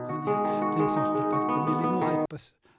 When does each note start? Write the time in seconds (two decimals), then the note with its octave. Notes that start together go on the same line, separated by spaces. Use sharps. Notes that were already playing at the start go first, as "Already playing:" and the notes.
Already playing: B2 D#4
0.09 F#4
0.27 G#3
0.44 D#3
0.62 F#4
0.79 G#3
0.96 D#4
1.15 G#3
1.32 F#4
1.49 B3
1.67 B3
1.84 B3
2.01 D#3